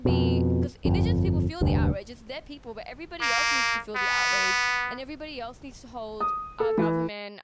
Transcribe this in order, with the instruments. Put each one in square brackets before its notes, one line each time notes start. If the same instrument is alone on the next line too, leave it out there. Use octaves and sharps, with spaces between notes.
[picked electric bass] F2 B2
G1 F2
F1 D2 G2
[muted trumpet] A#3
B3
[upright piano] D#6
A4
E3